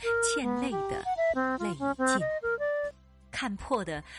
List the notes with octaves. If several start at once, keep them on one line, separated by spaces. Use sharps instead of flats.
A#4
B3
G4
F#5
E5
C4
F4
C#4
C4
D#5
A#4
D5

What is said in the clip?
欠泪的泪已尽，看破的